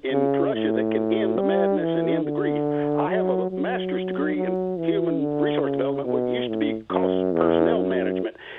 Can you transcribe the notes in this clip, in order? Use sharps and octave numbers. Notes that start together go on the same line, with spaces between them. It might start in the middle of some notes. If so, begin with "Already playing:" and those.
C#3
A2
G3
E3
D3
F#3
F#3
F#3
E3
D3
C#3
B2
A2
F#2
E2
F#2